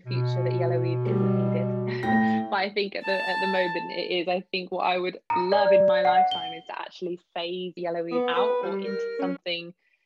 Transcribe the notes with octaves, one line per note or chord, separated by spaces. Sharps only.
B2
G3
A2 G5 A#6
A5
A#5
D5
F#5
G7
B3
B4
G3
A#4
C#4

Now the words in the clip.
future that Yellow Eve isn't needed, but I think at the at the moment it is. I think what I would love in my lifetime is to actually phase Yellow Eve out or into something